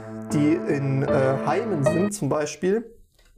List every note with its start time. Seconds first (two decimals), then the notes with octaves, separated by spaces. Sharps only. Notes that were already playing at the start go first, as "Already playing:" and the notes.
Already playing: A2
0.30 A2
1.08 A2 D5
1.86 A2 D#5